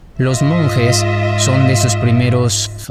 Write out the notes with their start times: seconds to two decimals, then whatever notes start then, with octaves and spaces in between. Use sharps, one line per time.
0.21 G#2 F4 D#5 E5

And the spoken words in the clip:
los monjes son de sus primeros